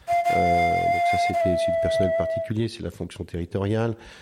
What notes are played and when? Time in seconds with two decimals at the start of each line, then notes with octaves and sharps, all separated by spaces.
0.08 F5
0.25 F5
1.33 F5
1.41 E5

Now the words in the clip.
Euh, donc ça, c'était du personnel particulier, c'est la fonction territoriale.